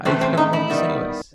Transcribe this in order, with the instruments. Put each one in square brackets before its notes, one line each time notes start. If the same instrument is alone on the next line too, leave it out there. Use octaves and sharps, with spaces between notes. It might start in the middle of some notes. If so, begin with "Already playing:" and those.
[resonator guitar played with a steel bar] A2 E3 A3 C4
C4
D#4
E4
D#3 G3 B3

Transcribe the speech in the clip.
Aí fica na conta dos senhores.